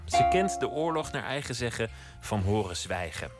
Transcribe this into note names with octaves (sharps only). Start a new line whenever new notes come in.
C#4 F4 F5 G5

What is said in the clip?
Ze kent de oorlog naar eigen zeggen van horen zwijgen.